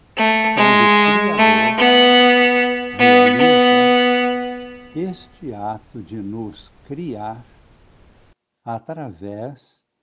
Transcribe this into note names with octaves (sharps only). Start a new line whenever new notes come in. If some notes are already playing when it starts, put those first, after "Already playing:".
A3
G#3
A3
B3
B3
B3